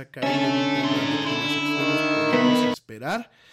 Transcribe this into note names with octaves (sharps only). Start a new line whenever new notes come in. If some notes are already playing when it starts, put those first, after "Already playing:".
D3 C#4 E5 A5
D#4 C6
E4
D#3
E2 B3 B5